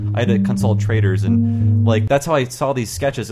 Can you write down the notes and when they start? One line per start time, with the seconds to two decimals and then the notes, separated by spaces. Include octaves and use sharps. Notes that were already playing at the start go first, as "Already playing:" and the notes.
Already playing: G#2
0.27 G3
0.60 G#2
0.94 G#2
1.27 A#3
1.60 G#2